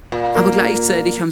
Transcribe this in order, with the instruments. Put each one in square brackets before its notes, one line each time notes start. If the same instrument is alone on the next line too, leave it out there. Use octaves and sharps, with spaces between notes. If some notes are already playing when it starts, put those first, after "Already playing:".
[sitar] A#2
[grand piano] A#3